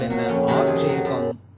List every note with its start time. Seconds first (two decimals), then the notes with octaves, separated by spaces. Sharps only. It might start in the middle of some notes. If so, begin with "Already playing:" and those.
Already playing: A#2 C4
0.10 F#3
0.28 F2 C#4
0.48 C3 D#3 F#3
0.67 F2 G#4
0.86 D#3 F#3
1.05 F#2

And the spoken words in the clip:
என்ன? ஆக்ஷேபம்